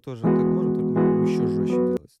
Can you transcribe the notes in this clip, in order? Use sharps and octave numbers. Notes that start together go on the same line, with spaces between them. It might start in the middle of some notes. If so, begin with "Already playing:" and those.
E3 G#3 B3 F#4
E3 G#3 B3 F#4
F#3 B3 F#4 B4